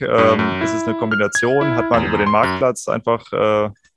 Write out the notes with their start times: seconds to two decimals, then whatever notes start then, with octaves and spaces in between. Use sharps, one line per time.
0.18 G2
0.39 F#2
0.61 E4
1.11 F6
1.35 G#6
1.61 E4
1.94 E2
2.26 C6
2.43 F#2